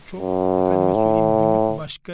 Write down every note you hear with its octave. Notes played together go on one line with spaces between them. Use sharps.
F#2
A2